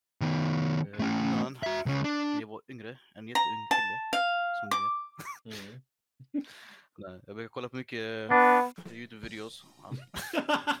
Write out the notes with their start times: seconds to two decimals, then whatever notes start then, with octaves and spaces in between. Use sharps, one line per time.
0.21 D#3 B3
1.00 A3 C#4
1.63 F#4 E5
1.86 C#2 C#3
2.04 D4
3.35 A#5
3.71 A5
4.13 F5
4.71 D6
8.31 B3 D4